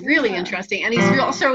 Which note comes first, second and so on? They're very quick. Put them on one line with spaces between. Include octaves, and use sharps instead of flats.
F3 G3 A#2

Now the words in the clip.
really yeah. interesting, and he's also